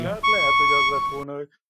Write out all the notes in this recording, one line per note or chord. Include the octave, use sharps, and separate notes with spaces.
C#6